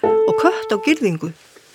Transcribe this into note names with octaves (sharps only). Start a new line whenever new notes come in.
A4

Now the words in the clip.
og kött á girðingu.